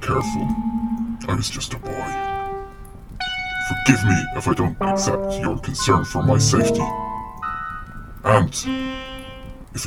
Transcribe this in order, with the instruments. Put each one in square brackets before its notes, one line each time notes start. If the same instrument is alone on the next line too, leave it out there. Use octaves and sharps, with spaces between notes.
[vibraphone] G#3 A3
[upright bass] A#3
[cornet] G4
[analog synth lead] F#5
G3
[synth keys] C6 F#6
A2 D3 C4
G#3 A#3 E4 A#4 E5
F#5 A5 B5 C6
D#6 E6 F#6 A#6
[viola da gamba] C4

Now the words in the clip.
careful. I was just a boy. Forgive me if I don't accept your concern for my safety. And if